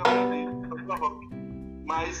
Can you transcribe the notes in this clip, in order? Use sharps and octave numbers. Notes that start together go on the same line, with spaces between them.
F#3 G3 B3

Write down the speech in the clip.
aprender samba rock. Mas